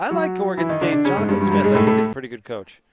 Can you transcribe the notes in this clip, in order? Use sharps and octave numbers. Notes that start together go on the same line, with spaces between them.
F#3 F#4
E3 E4
D#3 D#4
D3 D4
D3 D4
C#3 C#4
G#2 G#3
G2 G3
G2 G3
F#3
G2 G3
G#2 G#3
A2 A3
A2 A3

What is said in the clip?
I like Oregon State. Jonathan Smith, I think, is a pretty good coach.